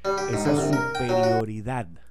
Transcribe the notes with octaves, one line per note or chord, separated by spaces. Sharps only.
G3
G4
G#2
D3
C2
A#4
G5
F#3
F#4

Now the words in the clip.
esa superioridad